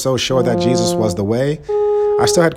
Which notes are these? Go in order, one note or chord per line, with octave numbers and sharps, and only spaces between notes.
F3
G#4